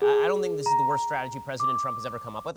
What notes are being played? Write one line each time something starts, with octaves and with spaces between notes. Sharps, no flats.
G#4
A#5
D6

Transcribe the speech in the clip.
I, don't think this is the worst strategy President Trump has ever come up with.